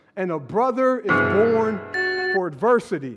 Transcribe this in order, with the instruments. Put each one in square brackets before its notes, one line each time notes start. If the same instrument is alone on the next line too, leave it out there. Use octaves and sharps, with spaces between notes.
[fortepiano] G2 B2 E3 [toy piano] G#4 C5
[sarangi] F#4 [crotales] A6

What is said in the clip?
and a brother is born for adversity.